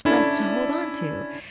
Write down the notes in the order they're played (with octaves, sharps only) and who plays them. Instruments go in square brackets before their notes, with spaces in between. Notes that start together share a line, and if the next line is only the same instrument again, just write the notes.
[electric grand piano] C#4 E4 A4 [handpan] D4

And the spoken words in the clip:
for us to hold on to.